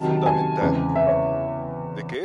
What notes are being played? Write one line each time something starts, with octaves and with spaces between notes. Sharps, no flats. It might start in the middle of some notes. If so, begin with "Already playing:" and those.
Already playing: C3 D#3 F#3 A5
G#5
E2 C#3 G#3 C4
E5
C#5